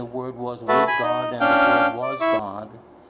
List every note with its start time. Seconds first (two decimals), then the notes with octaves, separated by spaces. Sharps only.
0.68 A3 F#4 B4 E5 A5
0.87 G#5 B5
1.03 D#4 D#5
1.40 C#4 D4 F5 G5
2.02 D5
2.21 E4 E5 C#6 E6